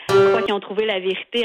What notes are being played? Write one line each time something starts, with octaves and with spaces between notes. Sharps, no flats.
G3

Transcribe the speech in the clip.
croient qu'ils ont trouvé la vérité.